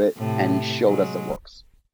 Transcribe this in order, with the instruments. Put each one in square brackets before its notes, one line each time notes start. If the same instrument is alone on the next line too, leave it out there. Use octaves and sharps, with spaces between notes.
[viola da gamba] A2 C3
F#3 G#3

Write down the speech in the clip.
it, and he showed us it works.